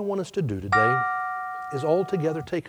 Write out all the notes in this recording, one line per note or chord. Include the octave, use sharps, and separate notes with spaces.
F#5 D6 F6 A#6